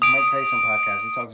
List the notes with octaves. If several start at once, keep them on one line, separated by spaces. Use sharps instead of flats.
D#6 D7